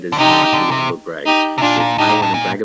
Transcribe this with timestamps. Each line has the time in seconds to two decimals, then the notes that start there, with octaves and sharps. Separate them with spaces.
0.12 D3
0.18 C3 D#4 G4
0.30 D3
0.54 D3
0.71 C3
1.26 D#4 G4
1.58 C3
1.61 A#2 D4 F4
1.80 A#2
1.98 A2 D#4 G4
2.09 A#2
2.22 A2
2.34 A#2